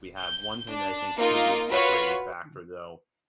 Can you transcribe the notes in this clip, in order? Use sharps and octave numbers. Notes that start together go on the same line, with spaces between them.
G6
D4
A#3 D#4 F4 A#4
F4 F#4 B4 C#5